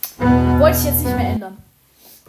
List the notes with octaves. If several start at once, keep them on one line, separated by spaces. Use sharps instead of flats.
E2 B2 B3
F#2 B3